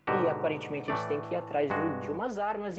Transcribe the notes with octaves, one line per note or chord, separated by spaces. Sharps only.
G#2 B2 D3 F#4 G4
A2 E3 A3 D5
G2 G#3 F#4